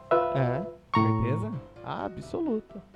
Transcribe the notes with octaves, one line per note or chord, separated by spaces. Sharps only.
F4 B4 E5
A2 A#5 C#6